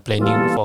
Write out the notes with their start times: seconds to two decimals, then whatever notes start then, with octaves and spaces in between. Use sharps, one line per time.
0.19 E3 G3 A#3 F4 A4
0.35 G3